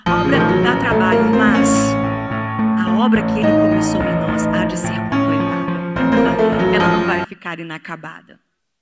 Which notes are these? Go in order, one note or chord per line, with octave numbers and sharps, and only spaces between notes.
A1 F3
C#3
A1 D#3
F3
F#3
A1
A1 A3
A#3
A3
C4
A1
C#4
A2
A2
A2
A3
A3
A1
A2 D#4
A1
A1
A1
F3
A2
A2 C#4
F3
F3
A1 C4
C4
A#3
F3
A3
A1
F#3
F#2 F3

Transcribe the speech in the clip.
Obra dá trabalho, mas a obra que ele começou em nós há de ser completada. Ela não vai ficar inacabada.